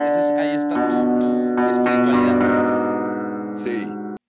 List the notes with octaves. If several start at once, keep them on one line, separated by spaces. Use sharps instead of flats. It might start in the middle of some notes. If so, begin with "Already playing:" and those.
Already playing: D3
B2
B2
B2
G2
G#2